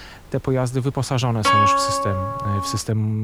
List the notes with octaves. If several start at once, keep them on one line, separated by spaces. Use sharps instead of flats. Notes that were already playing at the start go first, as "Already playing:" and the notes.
C#4 C#5